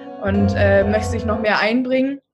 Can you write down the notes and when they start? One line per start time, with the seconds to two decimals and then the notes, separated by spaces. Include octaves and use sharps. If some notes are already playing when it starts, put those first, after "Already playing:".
Already playing: B3 C#4
0.27 F#2
0.34 G2 A#3 C4
0.52 F2
0.57 F#2
0.81 E2 A3 B3
1.05 F2
1.28 A#3 C4